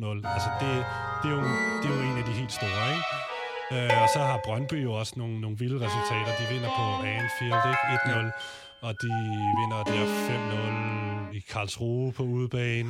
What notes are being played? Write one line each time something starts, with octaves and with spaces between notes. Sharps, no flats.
F#1 A#2 G3 G#4 A#4 F5 F#5 A#5
C5
F#3 A3 A#3 C#6 B6
C#2 D4 D#4 B4 E5
D#5 E5 F#5 C#6 D6 E6
A#4 B4 G#5
C5 C#5 A5 B6
G#3
D5
C4
A5 G#6 C#7
C#5 F5 C6 E6 G6 A6
G#5 F6 G#6 C7 C#7 E7
F#6
G7
F#6
G5
G5
G#5
B5
G#3 D4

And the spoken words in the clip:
2-0. Altså, det, det, er jo, det er jo en af de helt store, ikke? Øh, og så har Brøndby jo også nogle, nogle vilde resultater. De vinder på Anfield, ikke? 1-0. Ja og de vinder der 5-0 i Karlsruhe på udebane.